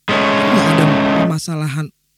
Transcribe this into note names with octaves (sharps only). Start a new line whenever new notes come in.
G#3 A3 C#4